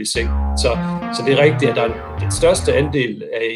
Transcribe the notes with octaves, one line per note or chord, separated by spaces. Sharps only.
C#2
F3
A#3
D#3
B2
A#3
A4
D#2
G2
E1
E2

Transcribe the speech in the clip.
i seng. Så, så det er rigtigt, at der er, den største andel er,